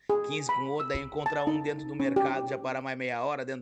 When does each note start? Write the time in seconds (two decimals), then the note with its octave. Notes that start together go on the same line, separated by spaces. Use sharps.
0.10 G#4
0.49 B5
0.80 E6
1.26 A5
1.47 D#4
2.00 C#4
2.16 G4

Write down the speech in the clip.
15 com outro, daí encontra um dentro do mercado, já para mais meia hora dentro